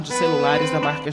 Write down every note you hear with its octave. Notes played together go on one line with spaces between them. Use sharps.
B3 B4
C4
D4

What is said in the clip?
de celulares da marca